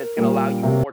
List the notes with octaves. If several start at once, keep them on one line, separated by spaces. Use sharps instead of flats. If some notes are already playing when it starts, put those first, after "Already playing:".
Already playing: A#4
A#2 G3 A#3
C3 F#3 A#3